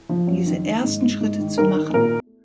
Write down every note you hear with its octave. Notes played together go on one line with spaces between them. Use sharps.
F3
F#2
D#3
D#3
G#2
G#2
G#2
D#3
D#3 A#4
D#3
A#2 A#4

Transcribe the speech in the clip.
diese ersten Schritte zu machen